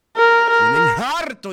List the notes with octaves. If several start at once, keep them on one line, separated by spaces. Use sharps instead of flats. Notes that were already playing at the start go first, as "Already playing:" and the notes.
A#4
A#4